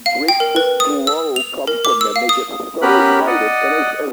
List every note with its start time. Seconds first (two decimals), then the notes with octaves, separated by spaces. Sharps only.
0.06 F5
0.28 G5
0.40 A#4
0.56 B4
0.80 D#6
1.07 E6
1.36 F7
1.67 A#4
1.85 D6
2.01 E6
2.16 F5
2.29 D#6
2.82 B3 C#4 G4 A#4 B5 F#6
3.27 D5 D#5 F#5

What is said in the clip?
great big glow come from them. They get so excited. And as, as